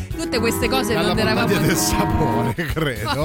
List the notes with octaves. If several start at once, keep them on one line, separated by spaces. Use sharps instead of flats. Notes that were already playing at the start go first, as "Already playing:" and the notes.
E3
G2
G2
G#3
G#3
B2
B2
D#4
E3
G#2
G#2
A#3
C#3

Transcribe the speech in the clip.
Tutte queste cose Dalla non eravamo del sapore, credo.